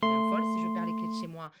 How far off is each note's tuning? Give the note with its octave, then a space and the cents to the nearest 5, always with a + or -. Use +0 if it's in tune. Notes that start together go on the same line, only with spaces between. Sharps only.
A3 +15 C6 +0